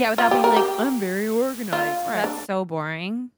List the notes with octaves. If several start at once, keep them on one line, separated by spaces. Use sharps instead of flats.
F4
G4
A#4
G4
F4
D4